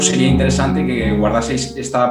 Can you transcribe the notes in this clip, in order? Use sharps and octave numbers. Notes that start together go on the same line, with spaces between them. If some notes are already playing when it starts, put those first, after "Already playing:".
Already playing: F#3
D#2 C#3
F#3
C#2 C#3 G#3
A#3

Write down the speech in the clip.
sería interesante que guardaseis esta